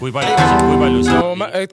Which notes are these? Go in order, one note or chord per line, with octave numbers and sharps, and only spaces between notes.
A#3 B4 E5 F#5
E2 A4 B4 C5 B5 C6
G3
E4 G#4 F#5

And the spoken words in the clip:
kui palju, kui palju seal no, oli?